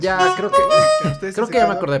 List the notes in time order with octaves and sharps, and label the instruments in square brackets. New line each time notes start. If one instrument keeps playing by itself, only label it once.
[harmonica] F#4
C#5
D#5
F5